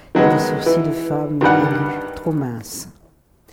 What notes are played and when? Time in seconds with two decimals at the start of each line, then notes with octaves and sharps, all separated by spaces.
0.15 D#3 F#3 G#3 B3
0.66 E3
1.41 G2 D#3 G3 F#5